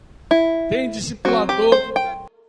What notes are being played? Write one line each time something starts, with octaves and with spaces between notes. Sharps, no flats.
E4
F#3 C4 F#4
G4
C5
G5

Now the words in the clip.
Tem discipulador que